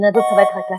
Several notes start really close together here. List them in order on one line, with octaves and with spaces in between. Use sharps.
F#5 D#5 C#6